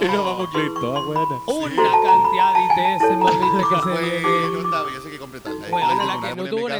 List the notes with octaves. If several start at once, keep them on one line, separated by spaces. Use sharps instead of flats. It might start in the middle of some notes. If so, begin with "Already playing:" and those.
B5
C6
C#6
E4 G#4 B4 C6
C#6
C6
B5
F#4 A4 C5 A#5
A5
A#5
B5
A#5
A5
G#5
A5
E4 A4 C#5 A5
A#5
B5
D6
E6
D#6
D#4 G4 C5 D6
C#6
D6
D#6
D#4 F#4 A4
A5
A#5
B5
C6
C#6